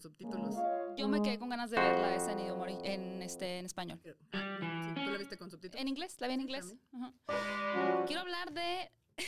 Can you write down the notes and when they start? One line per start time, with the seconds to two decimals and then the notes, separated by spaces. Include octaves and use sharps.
0.23 C#3 G#3 A#3
0.54 F4 C#5 D#5 F5
0.98 G#3
1.77 F2 F#4 C5
4.34 G3
4.62 E3
4.96 C#4
7.29 G#3 G4 B4 D5
7.74 F3 G3 C#4 F#4